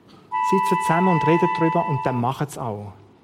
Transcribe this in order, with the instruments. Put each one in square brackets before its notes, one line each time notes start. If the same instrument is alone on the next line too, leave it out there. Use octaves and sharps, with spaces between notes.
[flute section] A5 B5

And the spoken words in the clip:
Sitzt zusammen und redet darüber und dann macht es auch.